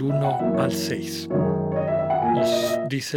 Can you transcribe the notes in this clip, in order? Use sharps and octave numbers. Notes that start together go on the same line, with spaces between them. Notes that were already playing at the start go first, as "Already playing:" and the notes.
Already playing: B2 G#3
E5
F#5
F#2 E3 A#3 E5
C#5
F#2 D#3 G#3 C#5
C#5
D#5
E5
E5
F#5
A#2 A#3 G#5
E5
D#5
D#5
E5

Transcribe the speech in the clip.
1 al 6. Nos dice